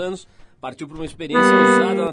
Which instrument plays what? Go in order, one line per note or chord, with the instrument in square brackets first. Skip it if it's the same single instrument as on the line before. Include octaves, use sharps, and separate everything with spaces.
[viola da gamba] G3 A#3 [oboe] B3